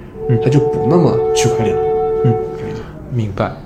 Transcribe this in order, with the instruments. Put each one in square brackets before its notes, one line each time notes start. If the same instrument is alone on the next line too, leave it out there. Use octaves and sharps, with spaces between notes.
[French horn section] F#4 A4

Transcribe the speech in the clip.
嗯，它就不那么区块链了，嗯，明白。